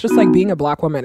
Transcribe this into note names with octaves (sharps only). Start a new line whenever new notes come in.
B3 D#4 F#4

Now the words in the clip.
just like being a black woman.